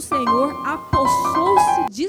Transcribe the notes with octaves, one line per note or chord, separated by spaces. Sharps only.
D6
C6
C6
B5
D6
C6
B5
G#5
G5